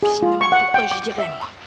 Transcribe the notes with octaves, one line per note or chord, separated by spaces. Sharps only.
G#4
F4
C#6
F#5
G5
D6
E5